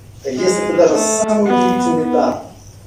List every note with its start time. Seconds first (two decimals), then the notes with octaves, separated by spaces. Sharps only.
0.38 G#3
0.92 A3
1.46 B3
1.99 B3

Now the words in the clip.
Если ты даже самый удивительный дар,